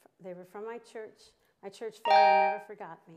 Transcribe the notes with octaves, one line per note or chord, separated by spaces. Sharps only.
D#5 G5 G#5 A#5 G6